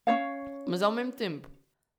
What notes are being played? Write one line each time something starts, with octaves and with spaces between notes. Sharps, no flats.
C#4 D#4 C#5 F5